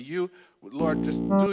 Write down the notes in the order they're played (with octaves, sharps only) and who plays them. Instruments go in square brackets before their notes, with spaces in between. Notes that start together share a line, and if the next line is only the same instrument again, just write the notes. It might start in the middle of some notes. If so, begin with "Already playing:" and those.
[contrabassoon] A#1
[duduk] G3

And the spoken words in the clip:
you. Lord, just do